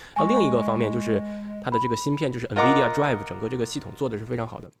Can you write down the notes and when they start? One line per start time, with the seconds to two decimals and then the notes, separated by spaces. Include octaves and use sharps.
0.16 G#3 G#5 C#6
1.72 B5
2.56 F4 A#4 D#5 F#5 A#5 D6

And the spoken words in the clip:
那另一个方面就是 它的这个芯片，就是 NVIDIA Drive 整个这个系统做的是非常好的。